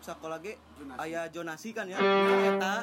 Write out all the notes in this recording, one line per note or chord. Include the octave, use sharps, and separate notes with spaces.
G3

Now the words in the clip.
sekolah ge Jonasi. aya jonasi kan ya mungkin Nah, eta